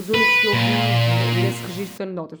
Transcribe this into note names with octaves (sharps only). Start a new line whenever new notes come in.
B4
A#2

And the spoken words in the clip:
Os únicos que eu vi nesse registro de anedotas.